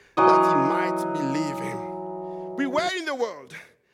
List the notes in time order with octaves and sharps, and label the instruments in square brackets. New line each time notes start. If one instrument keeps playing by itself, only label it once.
[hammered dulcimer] E3 F#3 D#5